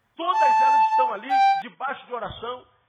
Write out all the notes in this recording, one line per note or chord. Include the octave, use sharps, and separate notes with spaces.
A5
G5